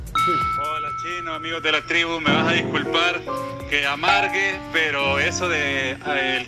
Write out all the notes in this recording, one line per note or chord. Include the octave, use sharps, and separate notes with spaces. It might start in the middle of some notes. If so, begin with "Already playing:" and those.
E6 C#7
G#2 C3 D#3 F3 G3 A#3
E4 F#4 A#4
C#4 C5 C6 D6
D4 F5 G#5 C#7
F#2 C#3 D#4 F4
C4 F#4 F#5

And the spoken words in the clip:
Sí. Hola chino, amigos de la tribu, me vas a disculpar que amargue, pero eso de eh, el